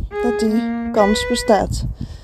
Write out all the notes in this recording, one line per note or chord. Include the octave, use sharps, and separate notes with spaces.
G#4
A#3
B4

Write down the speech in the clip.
dat die kans bestaat.